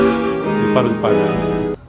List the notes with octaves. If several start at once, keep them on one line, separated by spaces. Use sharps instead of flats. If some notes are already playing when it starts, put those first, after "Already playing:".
Already playing: E3 A#3 C#4 G4
D#3 G#3 D#4
E3 G3 B3 D#4 G#4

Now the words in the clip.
Ele parou de pagar.